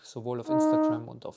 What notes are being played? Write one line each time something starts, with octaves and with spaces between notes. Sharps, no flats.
D#4